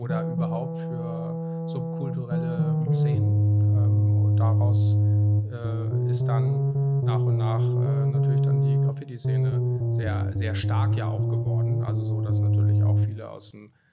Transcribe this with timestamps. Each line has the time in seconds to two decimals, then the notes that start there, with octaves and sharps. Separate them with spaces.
0.09 E3
0.37 E3
2.31 E3
2.59 D#3
2.86 D3
3.14 G#2
5.64 A2
5.91 B2
6.20 C3
6.48 C#3
6.75 C#3
7.02 B2
7.30 A#2
7.58 B2
7.86 C#3
8.14 C#3
9.24 C3
9.52 B2
9.80 A#2
10.03 G#2
10.07 G2
10.35 G2
10.63 G#2
10.91 A2
11.19 A#2
11.46 A#2
11.88 A2
12.29 G#2